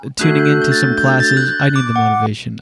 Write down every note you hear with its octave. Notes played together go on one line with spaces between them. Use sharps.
A3 D4 F#4 A4 F#6
G6
F#6
G6
A6
G6
A6
G6
F#6
D6
F#5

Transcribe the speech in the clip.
tuning into some classes. I need the motivation.